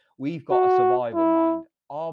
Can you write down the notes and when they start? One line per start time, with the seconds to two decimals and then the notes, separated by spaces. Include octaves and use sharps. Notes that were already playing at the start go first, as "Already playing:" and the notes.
0.51 F#4
1.15 E4